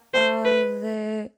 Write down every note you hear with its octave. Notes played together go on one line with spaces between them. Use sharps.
C5
B4